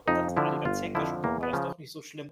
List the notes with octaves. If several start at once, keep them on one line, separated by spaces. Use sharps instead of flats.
F2 D#4
D3 F3 E4
G1 F4
F2 D3 F3 E4
E2 A#3
B3
C#3 F3